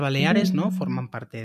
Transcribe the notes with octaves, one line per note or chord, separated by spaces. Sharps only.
F#3
A3
F#3